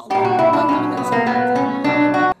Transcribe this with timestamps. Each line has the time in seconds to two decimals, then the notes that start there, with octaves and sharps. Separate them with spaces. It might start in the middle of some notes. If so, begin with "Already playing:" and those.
0.10 A#2 G3 G4
0.25 F#4
0.39 E4
0.53 D4
0.68 A#2 F#3 C#4
0.97 B3
1.12 A#3
1.26 A#2 F#3 B3
1.56 C#4
1.84 B2 F#3 D4
2.14 F#4